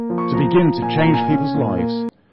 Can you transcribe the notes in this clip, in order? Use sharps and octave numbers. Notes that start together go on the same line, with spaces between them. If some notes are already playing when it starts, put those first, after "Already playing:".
Already playing: A#3
F3
C#6
F3 A#5
F3
A#2 G#5
A#5
A#2
G#5
C#4
A#2
A#3